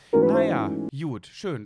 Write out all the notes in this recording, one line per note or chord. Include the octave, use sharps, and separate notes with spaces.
G#2 E3 A3 C#4 F#4 A#4
B4
C5